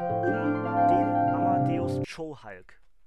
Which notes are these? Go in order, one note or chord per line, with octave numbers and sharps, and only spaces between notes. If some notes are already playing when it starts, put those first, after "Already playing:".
Already playing: F3 G5
A2
D4 G6
F6
D4 D6
C6
C4 F5 A5
G5 C6
C4
G5
D4 F5
G5
C3
F5
G3
C3
G2